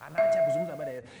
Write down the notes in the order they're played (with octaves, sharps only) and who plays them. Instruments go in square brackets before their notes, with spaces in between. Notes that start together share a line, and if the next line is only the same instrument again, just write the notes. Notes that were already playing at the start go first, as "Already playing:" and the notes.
[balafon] E5